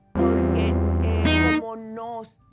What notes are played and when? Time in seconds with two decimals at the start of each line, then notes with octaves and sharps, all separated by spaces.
0.15 E2 G3 C4 F4
1.26 D#4